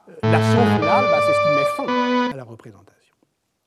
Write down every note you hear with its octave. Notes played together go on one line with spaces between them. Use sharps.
A2
G#2
D5
B3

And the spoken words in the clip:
l'assaut final, bah, c'est ce qui met fin à la représentation.